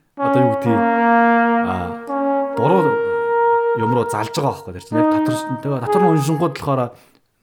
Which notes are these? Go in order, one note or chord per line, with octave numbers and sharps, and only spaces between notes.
C#4
A#3
C#4
A#4
D#4
G#4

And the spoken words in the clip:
одоо юу гэдгийг а буруу юм руу залж байгаа байхгүй тэр чинь яг татвар татвар нь уншингууд болохоор